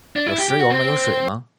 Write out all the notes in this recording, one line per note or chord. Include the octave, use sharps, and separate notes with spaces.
D4
E4
G4
G4
F#4
C4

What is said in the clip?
有石油吗？有水吗？